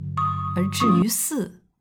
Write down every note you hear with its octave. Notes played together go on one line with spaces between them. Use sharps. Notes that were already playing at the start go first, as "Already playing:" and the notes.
Already playing: G2 D3 F#3
C#6 D#6
F3 A3 C#4 F4 C#6 D#6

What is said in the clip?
而至于寺，